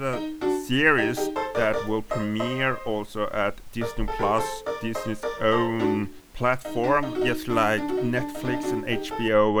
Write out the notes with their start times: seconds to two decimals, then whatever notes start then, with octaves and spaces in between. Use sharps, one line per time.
0.13 D#4
0.41 D4 F#4
0.98 D#4 G4
1.17 D#4 G4
1.36 A4 C5
1.55 A#4 D5
1.74 A#4 D5
2.11 C5 D#5
2.40 C5 D#5
3.81 A#4 D5
4.08 A4
4.19 G4 A#4
4.38 A4 C5
4.66 A#4 D5
4.95 C5 D#5
5.23 A#4 D5
5.51 A4 C5
5.80 D4 F#4
6.65 D#4
6.84 D4
7.03 D#4
7.15 F#4
7.21 D#4
7.50 D4
7.78 D4
7.89 F#4
7.97 D#4
8.16 D4
8.35 D#4
8.45 D4
8.54 D#4
8.63 D4 F#4
8.91 D#4 G4
9.11 A4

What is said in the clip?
a series that will premiere also at Disney Plus, Disney's own platform, just like Netflix and HBO